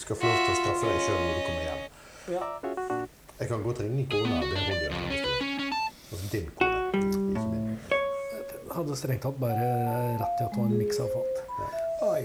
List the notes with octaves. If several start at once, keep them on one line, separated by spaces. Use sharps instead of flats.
F4 F#4 E5
C#4 D#5
D5 E5 A#5 D6 E6
C#4 F4 F#4 G#4 C#5 E5
F#4
A#2 D4 F#4
G#4
B3
F#4
D4
D5
F2
C#4
B4
C#4
C#4
A5
F#4
G3
A2
C#5
F#5
A5
F5
G#3
G#4
C5
B5
E5
D#5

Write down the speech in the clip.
skal få lov til å straffe deg sjøl når du kommer hjem. Ja. Jeg kan godt ringe kona og be hun gjøre det hvis du vil. Altså din kone, ikke min. Hadde strengt tatt bare rett at det var en miks av fat. Ja. Ai,